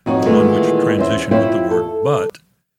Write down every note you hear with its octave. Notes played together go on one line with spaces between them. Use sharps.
F2 D#4 F#4 C#5
A#2 D#3 E3 G#3 A3 B3
E2 C#4 C5 E5
E4 F4 G4 C5 C#5 E5
A4